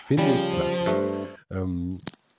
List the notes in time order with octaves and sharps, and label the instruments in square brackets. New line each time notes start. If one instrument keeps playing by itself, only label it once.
[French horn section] E2 C#4 [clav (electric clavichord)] C#3 G3 [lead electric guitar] F3
[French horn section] C5
[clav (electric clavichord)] G2 A3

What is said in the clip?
Finde ich klasse. Ähm,